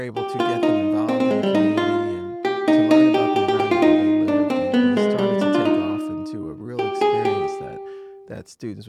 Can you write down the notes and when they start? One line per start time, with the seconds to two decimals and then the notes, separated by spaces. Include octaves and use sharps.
0.17 G4
0.40 F4
0.63 D#4
1.09 C4
1.20 C4
1.31 G#3
1.43 G3
1.55 D#4
1.77 F4
2.45 G4
2.68 D#4
2.91 D#4
3.14 G4
3.36 G4
3.48 G4
3.60 G4
3.71 F4
3.82 D#4
4.28 D4
4.50 C4
4.74 B3
4.97 G#3
5.19 G3
5.41 D4
5.55 F4
5.65 D#4
6.79 G4
7.01 G#4
7.25 G4